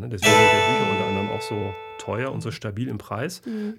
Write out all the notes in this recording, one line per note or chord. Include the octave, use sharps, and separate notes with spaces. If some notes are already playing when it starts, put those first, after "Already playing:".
A4 B4 D5 E5 G5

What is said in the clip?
Ne? Deswegen sind ja Bücher mhm. unter anderem auch so teuer und so stabil im Preis, mhm.